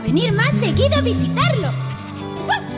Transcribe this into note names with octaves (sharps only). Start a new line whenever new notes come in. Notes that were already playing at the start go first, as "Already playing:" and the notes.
E3
C#3
G#3
F#2
C4
E3
C3
C3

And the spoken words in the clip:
venir más seguido a visitarlo.